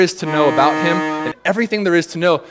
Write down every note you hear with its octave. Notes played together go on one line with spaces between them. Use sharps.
D#3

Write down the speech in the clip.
is to know about him and everything there is to know.